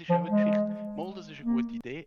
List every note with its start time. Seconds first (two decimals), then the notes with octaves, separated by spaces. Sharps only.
0.10 F3
0.29 G#3
1.44 A#3